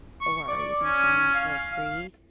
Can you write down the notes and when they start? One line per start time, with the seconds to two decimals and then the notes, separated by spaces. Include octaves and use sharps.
0.21 C#6
0.48 D5
0.83 C#4
1.34 F5
1.71 F5